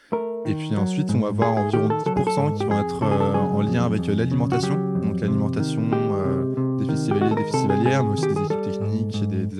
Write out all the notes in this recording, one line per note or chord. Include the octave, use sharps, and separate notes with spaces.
A3 A#4
D#3
F#3
G#2
A3 G#4
G#4
D#3 G4
A4
F#3 A4
G#4
A4
G#2
G4
F2 G#4
C#3 A4
G#4
A4
F#3 G#4
F2
F2
C#3
F#4
F#3 G4
F2
C3
D#3
G#3 G4
C3
C3
D#3
G4
G#3 F#4
A4
A#4
C3 A4
G#4
G#2 G#4
D#3 G4
G#4
G3 A4
G#2
G#2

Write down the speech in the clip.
Et puis ensuite, on va voir environ 10% qui vont être euh, en lien avec l'alimentation, donc l'alimentation des festivaliers, des festivalières, mais aussi des équipes techniques et des,